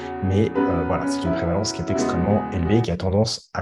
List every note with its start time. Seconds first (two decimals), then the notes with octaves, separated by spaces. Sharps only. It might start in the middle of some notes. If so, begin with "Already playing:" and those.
Already playing: E2 C#3 F#4
0.54 F#2 F#3 B3 B4
1.02 C#4
1.25 E4
1.88 E4
1.95 E2 C#3 G#3 B3 F#4
2.30 G#4
2.65 F#4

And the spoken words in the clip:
mais euh, voilà, c'est une prévalence qui est extrêmement élevée et qui a tendance à